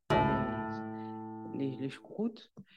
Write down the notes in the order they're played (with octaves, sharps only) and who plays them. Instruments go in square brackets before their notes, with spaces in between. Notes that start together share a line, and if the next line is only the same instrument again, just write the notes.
[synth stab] G#1 C#2 [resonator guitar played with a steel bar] A2